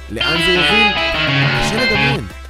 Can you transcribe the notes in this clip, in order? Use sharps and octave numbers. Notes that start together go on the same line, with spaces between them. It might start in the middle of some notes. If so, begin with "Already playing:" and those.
F4
E4
D3
G#4
E4
D#3
C#3
D2
C5
C#3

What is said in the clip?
לאן זה יוביל? קשה לדמיין.